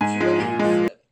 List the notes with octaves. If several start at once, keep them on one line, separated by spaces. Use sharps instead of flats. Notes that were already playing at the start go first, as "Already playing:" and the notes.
G#2 G#5
F3 G#3
A#2
F3 G#3